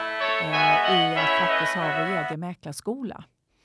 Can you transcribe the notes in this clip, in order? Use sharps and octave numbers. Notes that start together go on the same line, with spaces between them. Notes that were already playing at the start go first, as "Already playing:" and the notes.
Already playing: A3 E4
A4 C#5
G#3 B3 F#4 E5 G#5
D#5 F#5
A3 C#4 E4 C#5 E5
B4 D#5
B3 F#4 C#5 E5